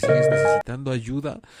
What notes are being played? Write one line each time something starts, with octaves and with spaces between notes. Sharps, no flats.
C#5
C#3 A#4 D#5
A#4 D#5
G#5